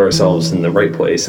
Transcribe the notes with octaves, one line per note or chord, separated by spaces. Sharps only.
E3